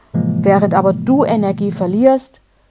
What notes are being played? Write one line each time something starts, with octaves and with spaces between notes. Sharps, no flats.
A2 C3 E3 F3 G#3 A#3